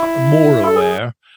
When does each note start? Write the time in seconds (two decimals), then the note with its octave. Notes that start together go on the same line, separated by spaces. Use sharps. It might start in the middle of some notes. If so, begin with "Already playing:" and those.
Already playing: E4
0.64 A4
0.77 G#4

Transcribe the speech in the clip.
more aware